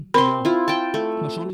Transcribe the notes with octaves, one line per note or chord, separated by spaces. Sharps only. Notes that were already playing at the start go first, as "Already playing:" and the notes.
C4 A#4 B5 C6
E4 F4
G5 A5
A3